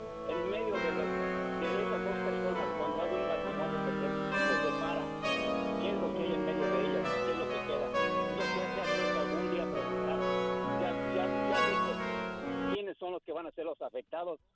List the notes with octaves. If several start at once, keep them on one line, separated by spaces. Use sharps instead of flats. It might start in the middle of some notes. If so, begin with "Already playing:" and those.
Already playing: A2 E3 A3
A4 B4
B2 F#3 A3 C4 A#4 C5
C#5 D#5
B2 F#3 A#3 B4 C#5
A#4 C5
G#2 E3 A3 C4 A4 B4
D5 E5
D#3 G3 C4
D#3 G#3 C#4 C5 D5
A2 E3 G3 A#3 C#4 C#5 D#5
D#3 F#3 A#3
C5 D5
B2 G#3 B3 D5 E5
C#5 D#5
G#2 D#3 F#3 B3 B4 C#5
A#4 C5
D#3 F#3 B3 C5 D5
B2 F#3 A3 C#4 C#5 D#5
B4 C#5
B2 G#3 C#4
A2 F#3 A3 B4 C#5
A#4 C5
B2 F#3 A#3 C#4